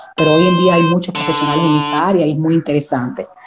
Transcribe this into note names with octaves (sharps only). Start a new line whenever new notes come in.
C5
D3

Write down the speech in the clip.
pero hoy en día hay muchos profesionales en esa área y es muy interesante.